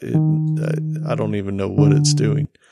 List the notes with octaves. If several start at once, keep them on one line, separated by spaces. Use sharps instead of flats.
D#3
D3